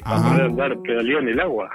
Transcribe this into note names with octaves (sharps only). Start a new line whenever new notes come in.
E3
F#3